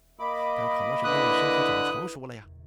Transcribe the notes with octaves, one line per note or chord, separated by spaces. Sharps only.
A#3 D#5 B5 D6
D3 E4 B4 D#6 F#6